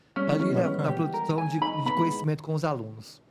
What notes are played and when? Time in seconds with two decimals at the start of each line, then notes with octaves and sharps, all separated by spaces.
0.16 G3 C#4
0.28 E3
0.40 G#3 C#4
0.52 B3
0.64 C#4
0.88 G4
1.14 A#4
1.38 G#5
1.61 D#4 B5
1.86 B3 B5
1.98 G#3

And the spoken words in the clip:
ali na, na produção de, de conhecimento com os alunos.